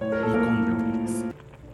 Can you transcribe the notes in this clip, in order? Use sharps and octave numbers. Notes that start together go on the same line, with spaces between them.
A2 C#5
A#4
F3 A4
F3 A#3 A#4
A2
A2
F3
F3